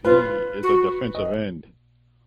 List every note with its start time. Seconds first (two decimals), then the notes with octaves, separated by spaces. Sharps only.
0.04 F4 B4
0.63 F#4
1.15 D#5